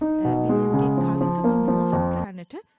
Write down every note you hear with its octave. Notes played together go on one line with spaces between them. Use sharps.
D#4
B2
G#3
C#3
F3
F3
A#3
F3
F2